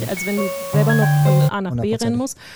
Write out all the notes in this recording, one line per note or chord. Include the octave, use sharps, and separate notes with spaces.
C#7
C#5
D3
G#6
G5
C5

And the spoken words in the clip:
mich, als wenn du selber noch von A nach B rennen musst.